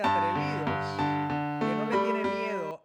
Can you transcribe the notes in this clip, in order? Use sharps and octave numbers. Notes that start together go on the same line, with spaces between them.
G2 A5
D3
G2
D3 A5
D3
A3
G3 B5
G3